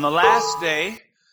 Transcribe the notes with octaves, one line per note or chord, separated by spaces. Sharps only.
A4 G#5 B5 D6 D#6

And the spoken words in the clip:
the last day,